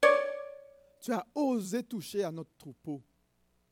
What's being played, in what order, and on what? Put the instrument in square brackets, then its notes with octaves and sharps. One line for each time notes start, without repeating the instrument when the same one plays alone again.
[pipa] C#5 D5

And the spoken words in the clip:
Tu as osé toucher à notre troupeau